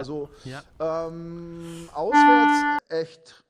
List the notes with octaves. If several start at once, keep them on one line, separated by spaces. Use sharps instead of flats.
D4